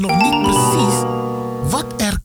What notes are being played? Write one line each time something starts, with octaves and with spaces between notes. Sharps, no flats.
A#3 G5
D3 A5
A#5
G3 B5
B2 B5
B2
A#5
A#3